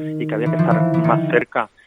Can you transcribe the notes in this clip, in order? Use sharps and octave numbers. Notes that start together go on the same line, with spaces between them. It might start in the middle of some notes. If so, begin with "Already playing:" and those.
Already playing: D#3
E3
F3
E3
E3
D#3